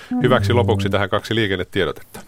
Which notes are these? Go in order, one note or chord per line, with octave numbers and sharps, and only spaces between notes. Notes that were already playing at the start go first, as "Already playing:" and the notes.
B3
D3
A3
G2